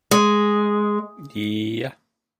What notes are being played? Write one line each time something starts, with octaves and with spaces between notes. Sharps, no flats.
G#3